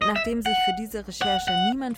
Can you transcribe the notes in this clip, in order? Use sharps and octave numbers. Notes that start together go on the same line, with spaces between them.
D#5
E5
F#5
F#5
F#5